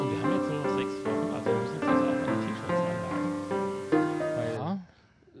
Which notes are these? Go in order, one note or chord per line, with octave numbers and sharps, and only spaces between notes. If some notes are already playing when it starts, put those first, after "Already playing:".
Already playing: G3 D4
G2 C4
G3 D4
G2 A3
G3 A#3
D4
F2 C4
A2
F3
G2
G3
D#3 F4
D#4